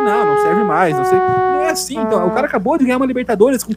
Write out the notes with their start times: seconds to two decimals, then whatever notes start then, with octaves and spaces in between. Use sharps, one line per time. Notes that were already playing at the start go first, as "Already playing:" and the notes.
Already playing: G#4
0.92 F#4
1.96 A3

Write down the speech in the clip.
não, não serve mais, não sei. E não é assim. Então, o cara acabou de ganhar uma Libertadores com.